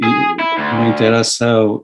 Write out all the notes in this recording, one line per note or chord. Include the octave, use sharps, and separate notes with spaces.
G#4
E4
D2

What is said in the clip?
uma interação